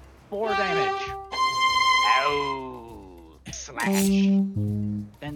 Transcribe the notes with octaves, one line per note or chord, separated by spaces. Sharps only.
G4
C6
G3
G#2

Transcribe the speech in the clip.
four damage. Ow. Slash. Then